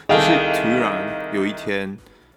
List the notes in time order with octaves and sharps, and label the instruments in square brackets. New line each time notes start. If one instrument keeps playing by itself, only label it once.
[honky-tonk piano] C2 D7 F7 [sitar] D#3 [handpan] G#4 A4 [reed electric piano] D#5 F5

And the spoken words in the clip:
就是突然有一天，